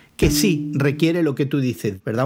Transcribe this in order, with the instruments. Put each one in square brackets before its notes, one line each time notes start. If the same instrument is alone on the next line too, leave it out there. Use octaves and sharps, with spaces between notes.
[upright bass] D#3 D4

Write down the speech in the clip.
que sí requiere lo que tú dices, ¿verdad?